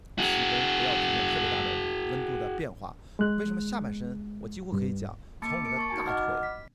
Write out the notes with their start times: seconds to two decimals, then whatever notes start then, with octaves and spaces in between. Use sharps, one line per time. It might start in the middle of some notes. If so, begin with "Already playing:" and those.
0.18 F#4 G#4
3.19 G#3 F#6
4.72 G2
5.42 A#3 A5 B5 D6 A6 C#7
5.64 A#4 C#7 D7
5.76 A5 C#6 A6
5.89 D#4 F#4 G#5 A#5
6.06 D#5 F#5 B5 D6 F6
6.43 B6